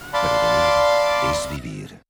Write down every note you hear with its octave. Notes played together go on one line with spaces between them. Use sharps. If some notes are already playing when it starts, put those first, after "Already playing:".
D5 F5 A5 B5 C6